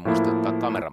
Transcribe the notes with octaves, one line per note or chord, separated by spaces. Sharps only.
A2 F3 A#3 E4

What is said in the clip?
muisti ottaa kameran